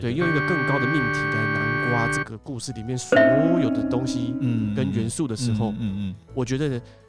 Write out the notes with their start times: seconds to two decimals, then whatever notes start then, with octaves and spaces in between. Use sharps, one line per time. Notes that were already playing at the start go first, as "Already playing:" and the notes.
0.21 D3 G4 C#6
3.12 C4 C#4 D#4 C5 E5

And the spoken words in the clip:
对，用一个更高的命题来南瓜这个故事里面所有的东西，嗯，跟元素的时候，嗯嗯，我觉得